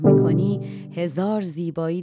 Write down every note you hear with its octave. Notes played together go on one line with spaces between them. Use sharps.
B2 D3 G3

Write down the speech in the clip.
می‌کنی هزار زیبایی